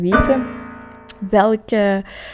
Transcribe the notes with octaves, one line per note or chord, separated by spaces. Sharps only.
A1 E2 D4 D#5 D6 F#6